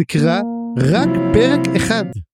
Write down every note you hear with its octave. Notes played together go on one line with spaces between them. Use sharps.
A#3
C3 F3 F#3 E4 F5